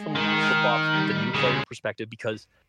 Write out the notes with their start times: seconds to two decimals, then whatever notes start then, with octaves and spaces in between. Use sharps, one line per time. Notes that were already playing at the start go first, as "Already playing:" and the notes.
Already playing: G#3
0.15 D#3
0.95 G3
1.35 C#3 G#3